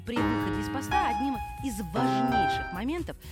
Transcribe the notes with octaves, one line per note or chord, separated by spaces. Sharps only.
G#2
G#5
C3
G5